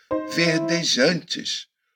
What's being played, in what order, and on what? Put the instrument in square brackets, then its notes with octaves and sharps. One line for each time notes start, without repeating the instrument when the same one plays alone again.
[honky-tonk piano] D#4 C5
[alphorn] E4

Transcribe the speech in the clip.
verdejantes,